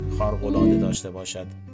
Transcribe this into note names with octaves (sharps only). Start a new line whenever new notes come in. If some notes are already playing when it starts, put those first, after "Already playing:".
Already playing: G1 F#2 D3 F#4
C#4
D4
D2 C#3 F#3 A3 E4